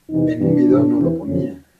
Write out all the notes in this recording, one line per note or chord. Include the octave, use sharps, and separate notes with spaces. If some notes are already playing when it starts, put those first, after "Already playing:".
E2 C3 E3 D#4
G2 E3 D4
A2 E3
E2 C3 E3
F#2 D3 F3 C#4